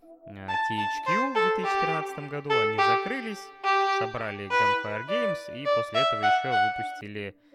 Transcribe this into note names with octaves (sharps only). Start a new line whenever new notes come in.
A5
A5
C5
A4
G4
A4
G4
G4
B4
D5
D5
E5
F#5
F#5